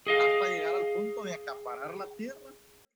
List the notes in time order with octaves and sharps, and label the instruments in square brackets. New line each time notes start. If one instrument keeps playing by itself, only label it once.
[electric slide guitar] G#4 D#5 F5